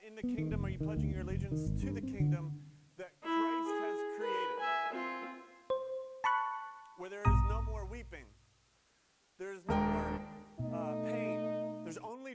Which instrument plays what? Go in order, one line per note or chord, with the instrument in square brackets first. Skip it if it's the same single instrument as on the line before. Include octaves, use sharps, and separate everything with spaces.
[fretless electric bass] B3
D#3
F1
D#3
D2
D2
F1
D#3
G#1
G2
C4
D3
[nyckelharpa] E4
G#4
A#4 B4
E5 G#5
C4 F4
[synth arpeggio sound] C5
A5 B5 C#6 F#6
A#1 G2 B2 A#5 D#6
[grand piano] D#1 A#4 G5 [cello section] G#3 D4
[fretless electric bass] B2 [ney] A3 [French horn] D#4